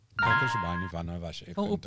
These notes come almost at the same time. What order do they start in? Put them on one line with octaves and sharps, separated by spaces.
F6 A#5 C6 G#6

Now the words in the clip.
Nee. Kyk as jy baie nie wanneer was ek Oh, op.